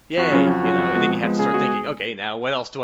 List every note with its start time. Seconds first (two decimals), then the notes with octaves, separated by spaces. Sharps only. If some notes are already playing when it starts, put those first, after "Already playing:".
0.17 F2 F#4
0.32 C#3 F#3 C#4 F4
0.47 F2 F#4
0.63 C#3 F#3 C#4 F4
0.78 F2
0.93 F3 G#3 B3
1.09 F2
1.24 F3 G#3 B3
1.39 C#3 G#4
1.53 G#3 B3 F#4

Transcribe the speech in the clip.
Yay, you know, and then you have to start thinking, okay, now what else do